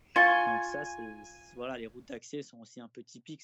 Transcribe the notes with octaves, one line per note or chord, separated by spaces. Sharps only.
F4 G#5 C#6 A6 G7